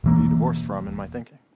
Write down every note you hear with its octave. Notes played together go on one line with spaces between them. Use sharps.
E1 E3 A#3